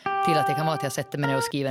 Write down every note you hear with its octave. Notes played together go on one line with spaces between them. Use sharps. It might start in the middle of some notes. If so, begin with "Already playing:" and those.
G4
A#4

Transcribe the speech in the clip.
till att det kan vara att jag sätter mig ner och skriver